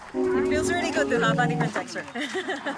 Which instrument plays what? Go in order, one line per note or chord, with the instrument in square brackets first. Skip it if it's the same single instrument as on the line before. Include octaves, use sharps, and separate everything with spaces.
[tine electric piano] C4 D#4 [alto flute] F#4
[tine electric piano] A#3 C#4
F4 G#4
D#4 F#4
[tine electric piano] C#4 F4 [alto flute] G#4
[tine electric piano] A#3 C#4
[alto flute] A#4
[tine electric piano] F3
[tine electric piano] D#3 [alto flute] C#5
[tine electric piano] D#3 [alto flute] F#5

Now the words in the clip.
It feels really good to have a different.